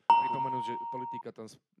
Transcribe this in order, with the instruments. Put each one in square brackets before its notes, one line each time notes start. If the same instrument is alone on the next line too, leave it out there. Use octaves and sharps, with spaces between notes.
[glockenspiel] A#5